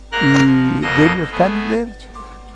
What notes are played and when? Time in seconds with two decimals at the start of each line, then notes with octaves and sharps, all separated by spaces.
0.12 G#2 A#3 A#4 F6 F#6 A#6
0.44 F3
0.82 F2 B2 A#3 A4 D#5 A#6
1.32 A3 B3 G#4